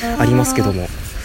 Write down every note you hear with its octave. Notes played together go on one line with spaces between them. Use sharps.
A#3
D4
D4
C4
C4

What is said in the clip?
ありますけども、